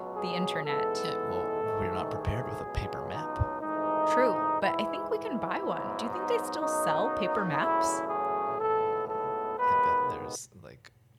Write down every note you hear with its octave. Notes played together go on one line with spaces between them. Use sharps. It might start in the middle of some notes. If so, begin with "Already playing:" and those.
Already playing: C#2 B2 F#3
G#4
A1 G#2 E3 G#3 B3 A4
A1 G#2 D#3 A3
G#4
C#2 B2 F#3
D#4
G#1 G#2 E3 A3 D#4
G#2 E3 G#3 E4
E4
G#2 F#3 B3
D#4
F#2 C#3 F#3 B3 D#4
E2 C#3 F#3 A3 E4
G#4
B1 A2 G#3 B3 A4
A4
D#2 D#3 G#3 B3 B4